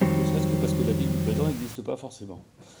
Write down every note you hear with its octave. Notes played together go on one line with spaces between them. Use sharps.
F2 D#3 F#3 G3 C4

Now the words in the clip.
Ne serait-ce que parce que la ville du présent n'existe pas forcément.